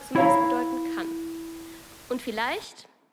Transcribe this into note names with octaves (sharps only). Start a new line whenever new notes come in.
E4 C#5 F5 A#5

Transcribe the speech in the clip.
zumindest bedeuten kann. Und vielleicht,